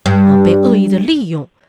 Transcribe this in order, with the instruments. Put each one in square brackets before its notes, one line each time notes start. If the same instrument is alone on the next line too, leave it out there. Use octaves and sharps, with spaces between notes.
[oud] G2